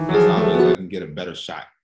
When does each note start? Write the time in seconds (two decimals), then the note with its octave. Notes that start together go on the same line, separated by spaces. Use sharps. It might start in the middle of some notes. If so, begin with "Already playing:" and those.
Already playing: D#3 E3
0.09 F#3
0.14 F3 G#4
0.37 A3
0.55 B3
0.60 F#4